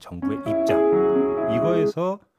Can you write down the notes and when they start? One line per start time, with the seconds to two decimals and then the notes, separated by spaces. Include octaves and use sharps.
0.22 C#4
0.46 E4
0.69 G#4
0.92 F#3
1.15 C#4
1.37 E4
1.61 G#3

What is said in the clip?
정부의 입장, 이거에서